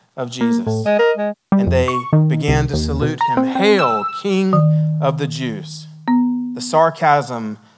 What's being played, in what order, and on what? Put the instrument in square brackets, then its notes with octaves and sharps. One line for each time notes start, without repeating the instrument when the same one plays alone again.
[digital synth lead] A#3
A2
[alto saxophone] G#3 [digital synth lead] D#5
[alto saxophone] A#4
G#3
[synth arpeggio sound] G3
F2
C#6
D#3
C2
D#2
B2
A#5
C4
C4
E6
[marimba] D#3
B3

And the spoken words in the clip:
of Jesus. And they began to salute him Hail, King of the Jews! The sarcasm